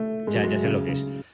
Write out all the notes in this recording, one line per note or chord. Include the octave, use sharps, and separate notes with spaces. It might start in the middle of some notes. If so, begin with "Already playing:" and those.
Already playing: A3
G#3
F#3
G#3
C#3
C#3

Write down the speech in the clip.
ya, ya sé lo que es.